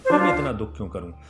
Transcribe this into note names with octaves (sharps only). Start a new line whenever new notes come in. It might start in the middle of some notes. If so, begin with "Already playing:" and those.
C5
D4
F4